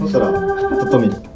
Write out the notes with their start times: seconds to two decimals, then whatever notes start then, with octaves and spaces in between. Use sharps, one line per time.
0.14 G4